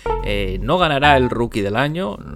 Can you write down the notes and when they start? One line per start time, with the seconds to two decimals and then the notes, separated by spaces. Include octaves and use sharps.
0.06 F1 A4 A#4
1.04 D#2 A5